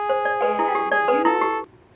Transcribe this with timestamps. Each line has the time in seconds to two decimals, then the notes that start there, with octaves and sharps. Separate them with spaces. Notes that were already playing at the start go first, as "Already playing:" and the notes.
Already playing: G#4
0.09 C5
0.25 D5
0.42 B4
0.59 E4
0.75 G4
0.91 G#4 D5
1.08 B4
1.25 E4 A4
1.41 G4